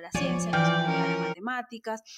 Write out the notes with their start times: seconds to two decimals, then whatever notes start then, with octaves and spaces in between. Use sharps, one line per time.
0.14 F3 C#5 D5 G#5
0.53 E3 D5 G5 F6 G6
0.85 C#4 A#4